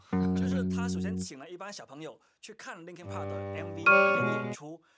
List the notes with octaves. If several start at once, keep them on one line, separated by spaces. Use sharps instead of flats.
F#2
G2
G3 C#5 C#6 F6 D#7
B2 G#3